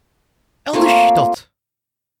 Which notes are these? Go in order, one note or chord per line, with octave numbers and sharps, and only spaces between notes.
A3 A#3 C4 F4